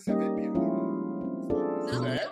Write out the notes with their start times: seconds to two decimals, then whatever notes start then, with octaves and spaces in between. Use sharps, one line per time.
0.07 G3 A#3 C#4 D#4 G4 D#5
0.37 D#4
0.55 F3 G#3 C#4 E4 F4
1.21 C4 C#4
1.50 C4 D4 F4 G#4 A4 D5
1.92 B2